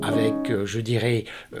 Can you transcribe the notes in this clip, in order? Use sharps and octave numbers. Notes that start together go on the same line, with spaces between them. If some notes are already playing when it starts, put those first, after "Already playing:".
Already playing: C#3 E3 G#3
D4
C#4 D#4